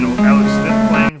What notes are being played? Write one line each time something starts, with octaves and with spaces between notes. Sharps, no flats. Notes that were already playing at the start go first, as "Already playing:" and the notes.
Already playing: F3 B3 F#4
G#3
C#3
A3
C#3